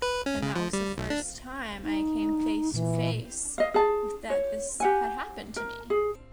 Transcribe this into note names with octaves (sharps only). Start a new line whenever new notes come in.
B4
C#4
C#3
F3
G3
B1
D4
D#4
A#2 E3
D#5 F5
G#4 A5
C#5
G4 F#5 G#5
A#4
G#4